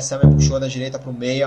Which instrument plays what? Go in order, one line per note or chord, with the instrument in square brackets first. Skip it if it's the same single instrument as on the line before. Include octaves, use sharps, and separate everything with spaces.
[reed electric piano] D2